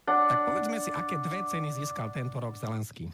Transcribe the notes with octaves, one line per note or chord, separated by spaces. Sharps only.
D4 F#5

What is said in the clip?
Tak povedzme si, aké dve ceny získal tento rok Zelenský.